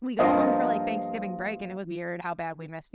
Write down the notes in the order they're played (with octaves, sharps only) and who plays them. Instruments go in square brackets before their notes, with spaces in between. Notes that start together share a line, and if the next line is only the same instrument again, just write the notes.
[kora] G2 F3 A#3 [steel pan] D#5 F5